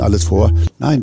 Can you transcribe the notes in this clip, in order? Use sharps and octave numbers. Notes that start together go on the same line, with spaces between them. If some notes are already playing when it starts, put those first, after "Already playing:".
Already playing: E2
E2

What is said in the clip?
alles vor. Nein,